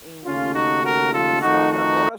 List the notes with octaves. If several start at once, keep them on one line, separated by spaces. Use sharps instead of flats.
D#2 C#3 A3 C#4 F4
D#4 F#4
F#4 A#4
F4 A4
F2 D#3 A3 D#4 F#4
D#4 F#4